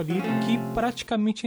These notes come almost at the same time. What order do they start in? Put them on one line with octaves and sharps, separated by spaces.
F#3 F3 C#4 A3 C3